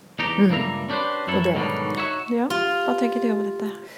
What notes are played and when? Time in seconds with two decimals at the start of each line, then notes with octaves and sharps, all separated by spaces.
0.19 E2 D#4 G4 A#5
0.49 C#2 G2 G3 A#3 E5 A#5
0.89 C#4 D4 G4 B4 C5
1.27 F#2 F#3 E4 A4
1.54 G#2 B2 D3 D#3 F#3 G3
1.97 D#4 F#4 C#5 E5
2.50 F4 G4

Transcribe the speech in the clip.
Mm. Og det Ja, hva tenker du om dette?